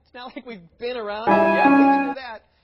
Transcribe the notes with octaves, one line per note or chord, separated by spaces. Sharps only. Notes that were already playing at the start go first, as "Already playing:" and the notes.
G3 E4 E5 G#5
C#4